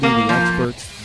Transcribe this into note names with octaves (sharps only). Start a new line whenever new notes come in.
A#3
F3